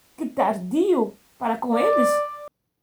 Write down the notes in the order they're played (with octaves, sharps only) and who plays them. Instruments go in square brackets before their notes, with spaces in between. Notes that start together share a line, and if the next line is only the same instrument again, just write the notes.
[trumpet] D5